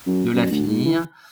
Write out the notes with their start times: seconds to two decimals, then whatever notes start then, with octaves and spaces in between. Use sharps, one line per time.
0.07 F#2
0.35 F#2
0.51 D2
0.67 G#2
0.85 E3